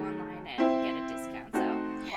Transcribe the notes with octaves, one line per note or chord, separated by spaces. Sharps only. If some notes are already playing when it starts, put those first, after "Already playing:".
Already playing: D#3 F#3 A3 D#4 G#4
C4 E4 C5
A3 C4 D#4 F#4 C5